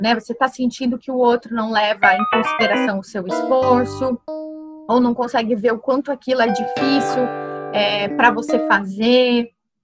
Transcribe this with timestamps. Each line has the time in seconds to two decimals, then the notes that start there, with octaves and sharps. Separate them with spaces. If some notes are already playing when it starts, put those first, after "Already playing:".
2.03 D5 F#5
2.19 D#6
2.33 F#4 B4 E5 A5
2.45 D#4 D6
2.59 C5 C#5 F5
2.73 C4 D#4 B4 C#5 B5
3.29 A#3 D#4 E4 B4 E5 F5
3.62 G1 D4 G4 B5 D#6
4.28 D#4
6.46 B4 F#5 G5
6.76 D3 F4 G4
8.10 D4
8.49 D#4 D#5 F5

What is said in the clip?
Né? Você está sentindo que o outro não leva em consideração o seu esforço, ou não consegue ver o quanto aquilo é difícil é, para você fazer.